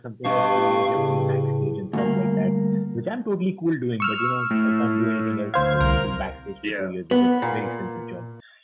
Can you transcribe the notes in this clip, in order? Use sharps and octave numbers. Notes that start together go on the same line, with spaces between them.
G2 B2 F5 C#6
A2 C#3
D2 G2 A#3
C#6 E6 F6
A2
D2 C5 F5 G#6
C2 A#4
B3
A#2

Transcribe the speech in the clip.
something for two years, you have to be backstage and stuff like that, which I'm totally cool doing. But, you know, I can't do anything else if I do backstage for Yeah. two years because it's a very expensive job.